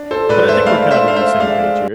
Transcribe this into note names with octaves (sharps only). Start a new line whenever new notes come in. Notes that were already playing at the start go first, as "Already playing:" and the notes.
Already playing: D4
A4 C5
G#2 B4 D5
C5 E5
A3 D5 F5
C5 E5
D4 F5
C5 E5
G#3 D5 F5